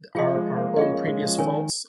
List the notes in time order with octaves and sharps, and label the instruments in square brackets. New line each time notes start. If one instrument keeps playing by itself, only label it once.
[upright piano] F3 [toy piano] F4 G#4 D#5
[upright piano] G#3
A#3
[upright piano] C#4 [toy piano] F4 G#4 D#5
[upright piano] A#3
G#3
F3
[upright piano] D#3 [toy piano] C#4 A#4 C#5 G#5